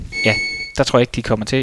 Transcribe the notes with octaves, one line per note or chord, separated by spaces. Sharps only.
C#7